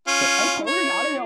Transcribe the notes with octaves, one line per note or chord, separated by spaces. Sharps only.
C#4 F4
C#5